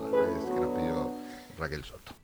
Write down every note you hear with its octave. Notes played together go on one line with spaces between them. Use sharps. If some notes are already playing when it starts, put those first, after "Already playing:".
Already playing: A2 E3 A3 C#4
G#4 B4
D3 F#3 B3 D4 F#4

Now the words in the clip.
las redes que nos pidió Raquel Soto.